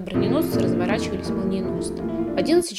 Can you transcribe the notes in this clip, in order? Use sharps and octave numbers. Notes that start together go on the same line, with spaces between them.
C2 C3 F3 A3
C2 A#2 F3 A3 D4
F2 E3 A3
A2 E3 G3 A#3
D2 C3 F3 A3 E4
A2 E3 A#3 F4
E4
F4
D4
E2 E3 A#3 F4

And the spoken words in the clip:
броненосце разворачивались молниеносно. В 11